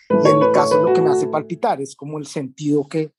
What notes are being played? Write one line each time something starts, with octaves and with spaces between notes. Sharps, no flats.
A2 E3 A3 B4
C#5
B4
C#5
B4
F#4
F#4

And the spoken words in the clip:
y en mi caso es lo que me hace palpitar, es como el sentido que